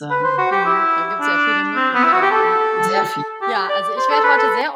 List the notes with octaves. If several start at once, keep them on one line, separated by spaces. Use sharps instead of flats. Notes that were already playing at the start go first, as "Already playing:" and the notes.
B4
C5
F#4
G4
E4
D4
C4
B3
E4
F#4
G4
A4
G4
D5
C5
A4
B4
A4